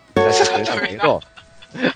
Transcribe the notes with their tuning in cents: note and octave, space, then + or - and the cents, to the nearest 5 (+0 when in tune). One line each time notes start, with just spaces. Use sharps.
F#4 +0 A4 +40 C#5 +0